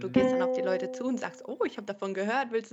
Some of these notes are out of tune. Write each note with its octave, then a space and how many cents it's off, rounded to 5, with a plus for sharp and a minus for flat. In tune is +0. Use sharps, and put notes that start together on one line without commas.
C4 -40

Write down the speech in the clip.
du gehst dann auf die Leute zu und sagst, oh, ich habe davon gehört, willst